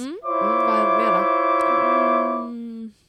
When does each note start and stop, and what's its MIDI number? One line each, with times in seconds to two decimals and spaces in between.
0.25 2.48 64
0.25 2.48 65
0.25 2.48 72
0.25 2.48 73
0.25 2.48 76
0.25 2.48 86